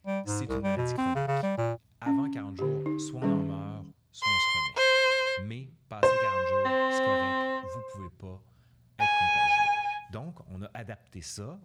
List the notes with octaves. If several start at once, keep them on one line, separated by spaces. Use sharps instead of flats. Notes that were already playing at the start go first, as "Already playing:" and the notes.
G3
G#2
C2
G3
B2
C4
C#3
C#3
G3
A#2
C#4
D3 G4
D#4
D#3 G3 C#4 G#4
C6
C5
C5
C4
G#5